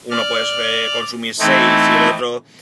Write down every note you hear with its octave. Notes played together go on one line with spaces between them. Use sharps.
D5 F6
E3 A3 C4 D#4 E4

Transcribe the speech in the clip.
Uno puede eh, consumir 6 y el otro